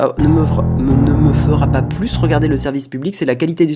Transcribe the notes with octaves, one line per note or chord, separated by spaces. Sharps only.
E1
A#1 D#2 A#2 D3
B1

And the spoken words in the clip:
ne, me, ne me, fera pas plus regarder le service public, c'est la qualité du